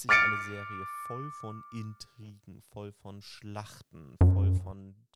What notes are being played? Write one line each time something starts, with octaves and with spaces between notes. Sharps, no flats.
D6 F6 A6 C#7 D7
F#2